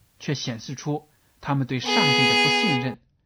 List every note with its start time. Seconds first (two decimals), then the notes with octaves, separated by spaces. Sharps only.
1.85 B3 G#4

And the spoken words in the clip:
却显示出他们对上帝的不信任，